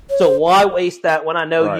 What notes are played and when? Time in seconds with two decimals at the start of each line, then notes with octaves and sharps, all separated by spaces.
0.10 C#5
0.23 C5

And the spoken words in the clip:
So why waste that when I know Right.